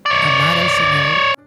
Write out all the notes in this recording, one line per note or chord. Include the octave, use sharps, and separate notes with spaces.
C#5 D5